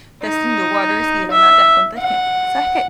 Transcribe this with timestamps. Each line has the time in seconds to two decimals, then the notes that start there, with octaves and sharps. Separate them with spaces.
0.24 D#4
1.31 E5
1.99 F#5